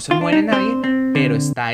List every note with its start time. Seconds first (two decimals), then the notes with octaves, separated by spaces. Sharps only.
0.11 F4
0.21 D4
0.32 D#4
0.52 C4 C5
0.84 C4
1.15 D3